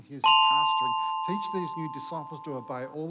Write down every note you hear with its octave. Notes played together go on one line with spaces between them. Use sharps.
A5 C6 F7